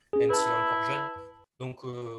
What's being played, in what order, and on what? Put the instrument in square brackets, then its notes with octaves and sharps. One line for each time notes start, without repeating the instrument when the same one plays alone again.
[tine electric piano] C#4 G#4
[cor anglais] E4 [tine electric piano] B4 A5